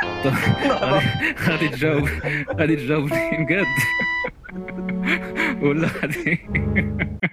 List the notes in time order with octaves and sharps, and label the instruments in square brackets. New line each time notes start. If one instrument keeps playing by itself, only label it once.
[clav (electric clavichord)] F2 G#2 [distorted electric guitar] F4
[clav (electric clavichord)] C2 A#2 [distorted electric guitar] G5
[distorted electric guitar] G#3 C5
[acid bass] C3
D#2
D3
G2
A4
[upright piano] E4
[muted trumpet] B5
[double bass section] F#3 A3
D2 G2 G#3